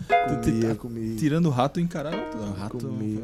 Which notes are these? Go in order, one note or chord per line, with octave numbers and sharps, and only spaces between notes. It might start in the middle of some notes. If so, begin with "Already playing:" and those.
G#4 B4 F5
D#4 A#4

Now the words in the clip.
comia, tá comi... Tirando o rato, encarava tudo. O rato, comi.